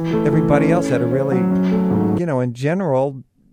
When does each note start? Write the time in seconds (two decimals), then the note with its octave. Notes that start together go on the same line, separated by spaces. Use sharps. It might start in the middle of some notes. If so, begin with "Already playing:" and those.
Already playing: E3
0.13 A3
0.33 E3
0.52 C#4
0.72 C#4
0.92 C#4
1.11 C5
1.31 F#3
1.51 C#4
1.71 A3
1.90 G#2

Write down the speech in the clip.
Everybody else had a really, you know, in general,